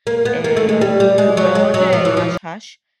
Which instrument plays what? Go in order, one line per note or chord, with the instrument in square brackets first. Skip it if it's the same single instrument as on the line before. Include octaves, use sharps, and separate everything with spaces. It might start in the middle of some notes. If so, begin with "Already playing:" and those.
[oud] A#3
B3
A#3
A3
G#3
G3
G3
G#3
F#3
G#3
F#3
F3
E3
F3